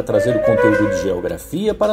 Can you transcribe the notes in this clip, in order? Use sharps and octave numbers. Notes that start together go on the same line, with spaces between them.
D#5
D5
D#5
C#5
B4
C5
C#5